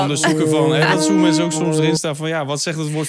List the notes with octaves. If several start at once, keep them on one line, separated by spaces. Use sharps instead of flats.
D#3
D#4
D#3